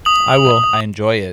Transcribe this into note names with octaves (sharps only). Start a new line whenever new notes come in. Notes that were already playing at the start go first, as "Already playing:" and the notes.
D#6 F#7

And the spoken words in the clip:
I will. I, enjoy it.